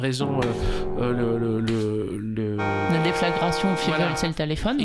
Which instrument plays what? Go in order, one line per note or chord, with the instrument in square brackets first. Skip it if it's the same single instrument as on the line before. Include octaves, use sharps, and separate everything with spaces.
[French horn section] D#2 F#4 [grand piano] G#2 E3 C4
[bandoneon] D#3 F3 A#4 G5 C#6 D#6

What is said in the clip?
raisons euh, euh, le, le, le, le- La déflagration, Voilà. c'est le téléphone, ouais.